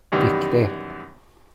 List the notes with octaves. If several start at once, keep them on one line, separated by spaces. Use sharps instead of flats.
F#2 C3 D#3 E3 G3 B3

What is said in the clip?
viktig